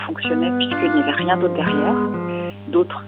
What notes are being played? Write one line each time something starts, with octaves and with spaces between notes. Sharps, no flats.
B3
D4 F4
F3
G#3 B3
F3